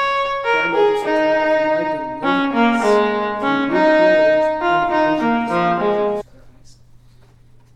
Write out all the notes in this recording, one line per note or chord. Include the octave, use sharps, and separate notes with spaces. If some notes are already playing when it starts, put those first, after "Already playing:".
Already playing: C#5
A#4
G#4
D#4
C#4
A#3
G#3
C#4
D#4
F4
D#4
A#3
F3
G#3